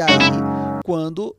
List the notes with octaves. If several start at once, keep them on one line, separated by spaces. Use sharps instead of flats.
F#2 C#3 G#3 D#4 F#4
E4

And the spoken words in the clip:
aí, quando